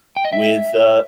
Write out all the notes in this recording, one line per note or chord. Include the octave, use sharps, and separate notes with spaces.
G5
D#5
E5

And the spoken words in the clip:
with a,